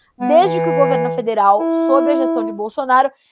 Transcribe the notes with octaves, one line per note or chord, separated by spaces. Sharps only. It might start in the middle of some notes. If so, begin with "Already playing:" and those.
B3
E3
E4